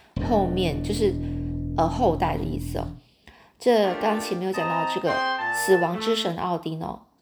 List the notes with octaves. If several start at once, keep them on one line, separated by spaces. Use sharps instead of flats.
E1 F#2
A3 A#3 D4 F4 G4
C4 D#5 A5 A#5
C4 G#4 G5 C6
A#2 A5
A3